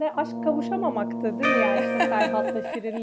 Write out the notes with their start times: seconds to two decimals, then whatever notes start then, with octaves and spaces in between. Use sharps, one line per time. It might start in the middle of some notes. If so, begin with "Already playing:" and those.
0.13 A#2 E3 A#3
1.43 C5 D5 D#5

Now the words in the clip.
de aşk kavuşamamaktı değil mi? Yani işte Ferhat'la Şirin,